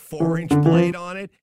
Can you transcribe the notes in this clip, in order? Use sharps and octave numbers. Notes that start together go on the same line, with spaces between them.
E3
D3
E3
F3